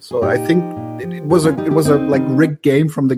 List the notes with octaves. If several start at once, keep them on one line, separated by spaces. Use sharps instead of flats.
G#4
A#2 D#4 G4
F3
A#2
F3
D#2 D#4 G4
C#4 F4
D#3 G3 D#4 G4
D#4 G4
D#2 C4 D#4
D#3 G3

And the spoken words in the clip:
So I think it, it was a it was a like rigged game from the